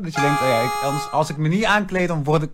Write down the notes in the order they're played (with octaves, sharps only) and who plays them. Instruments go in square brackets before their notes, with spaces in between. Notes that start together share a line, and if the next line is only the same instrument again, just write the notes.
[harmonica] G#4 [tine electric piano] F5 G#5 D6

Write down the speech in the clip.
Dat je denkt, oh ja, ik, anders, als ik me niet aankleed, dan, word ik,